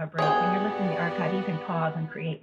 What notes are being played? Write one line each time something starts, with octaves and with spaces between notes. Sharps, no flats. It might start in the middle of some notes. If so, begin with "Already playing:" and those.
G2 B3 F#4 G#4 C#5 D5 F#5 G5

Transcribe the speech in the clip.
a break. When you're listening to the archive, you can pause and create